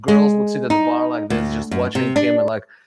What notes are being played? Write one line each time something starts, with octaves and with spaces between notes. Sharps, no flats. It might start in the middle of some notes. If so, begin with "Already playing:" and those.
G#3
D#4
D2
F#2
C3
D4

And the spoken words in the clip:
girls would sit at the bar like this, just watching him and like